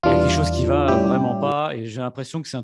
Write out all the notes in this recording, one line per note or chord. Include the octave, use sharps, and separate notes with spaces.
E2 E3 G3 D4 F4
A2 G3 C#4 E4 G4